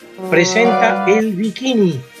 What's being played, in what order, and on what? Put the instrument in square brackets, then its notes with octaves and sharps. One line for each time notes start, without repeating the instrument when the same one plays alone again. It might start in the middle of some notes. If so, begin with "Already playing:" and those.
[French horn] F#3
[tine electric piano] G3 F#5 [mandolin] B4 D5 F5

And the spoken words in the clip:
presenta el bikini,